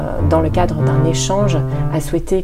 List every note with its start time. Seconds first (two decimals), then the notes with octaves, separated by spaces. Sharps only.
0.17 F2
0.47 A2
0.79 C3
1.40 C3
1.71 D3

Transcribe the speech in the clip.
dans le cadre d'un échange, a souhaité